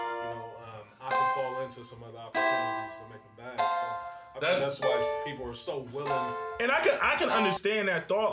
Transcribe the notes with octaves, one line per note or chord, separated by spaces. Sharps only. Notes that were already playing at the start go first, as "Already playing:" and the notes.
Already playing: F4 A#4 D5 F5
C5 G5 C6
E4 G4 C5
C5 F5 A5 C6
A4 D5 A5
A4 C5 F5
G4 D5 A5 C6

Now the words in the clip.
you know, um, I can fall into some other opportunities to make a bag. So I That- think that's why people are so willing. And I can I can understand that thought.